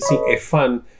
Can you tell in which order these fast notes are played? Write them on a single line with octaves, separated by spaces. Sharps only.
C#5 B5 D#5 B4 A4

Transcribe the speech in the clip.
Sim, é fã,